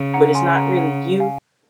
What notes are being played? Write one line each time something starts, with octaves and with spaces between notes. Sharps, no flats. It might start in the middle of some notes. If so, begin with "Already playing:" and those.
Already playing: C#3
F#5 A#5
G#5 C6
F#5 A#5
F#5
F5 G#5